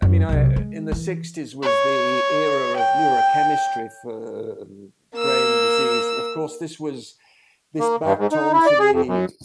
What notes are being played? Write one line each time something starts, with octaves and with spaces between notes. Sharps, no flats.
F#2
B1 C3
G#3
E3
C#5
G5
A#3 E6
A#3
G2
G#2
D#4
E4
D5
G#4
F2
F#2